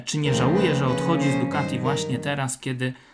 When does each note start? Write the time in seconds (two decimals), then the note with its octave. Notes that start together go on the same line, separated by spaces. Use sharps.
0.23 D#2 C#3 F3 A3 C4 A#4
0.56 B4
0.88 C#3 F3 A#3 C#4 B4
1.21 C5
1.52 G2 D#3 F#3 C5
1.85 A#4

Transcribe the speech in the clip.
czy nie żałuje, że odchodzi z Ducati właśnie teraz, kiedy E,